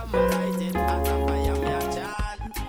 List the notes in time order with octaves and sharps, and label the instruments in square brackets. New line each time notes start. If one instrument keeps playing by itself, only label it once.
[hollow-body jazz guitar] F#3 [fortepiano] B4 C5
[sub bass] D2 [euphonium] C#3 [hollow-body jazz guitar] F4 [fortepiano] G#4
[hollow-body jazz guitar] C2 F4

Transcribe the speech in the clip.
a light it at a fire me a chant.